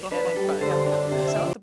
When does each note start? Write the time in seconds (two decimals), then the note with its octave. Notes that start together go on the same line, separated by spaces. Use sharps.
0.11 D4 B4
0.36 G3 A4
0.61 D3 C5
0.86 D4
1.11 C3 C5
1.28 E5
1.36 F3 D5